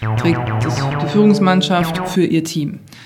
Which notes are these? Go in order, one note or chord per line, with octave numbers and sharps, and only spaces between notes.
A2
B2
B2
A2
B2
C#3
D3
E3
F#3